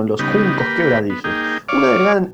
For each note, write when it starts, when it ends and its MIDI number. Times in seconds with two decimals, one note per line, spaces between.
0.19 0.58 49
0.19 0.58 55
0.19 0.58 59
0.19 0.58 63
0.60 0.99 58
0.60 0.99 67
0.60 0.99 71
1.10 1.20 59
1.24 1.58 58
1.24 1.58 63
1.24 1.58 68
1.24 1.58 79
1.69 2.13 73
1.69 2.13 74
1.69 2.13 77
1.69 2.13 86